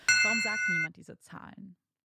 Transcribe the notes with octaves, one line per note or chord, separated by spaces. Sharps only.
F#6 C7 E7